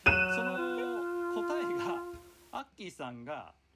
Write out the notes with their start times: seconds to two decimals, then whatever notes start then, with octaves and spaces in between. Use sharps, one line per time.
0.06 F#3 F#6 D#7 E7
0.58 F4